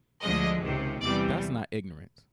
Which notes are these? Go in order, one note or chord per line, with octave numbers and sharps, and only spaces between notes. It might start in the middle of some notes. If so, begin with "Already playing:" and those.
D2 D3 F3 G#3 D#5
C#2 C3 D#3
E2 C3 E3 G3 D5